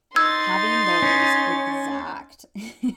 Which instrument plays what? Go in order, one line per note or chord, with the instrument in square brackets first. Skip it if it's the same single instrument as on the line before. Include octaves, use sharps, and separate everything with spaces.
[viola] D#4 [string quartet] C6 A6 [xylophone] E6 G#6
[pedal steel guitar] C#4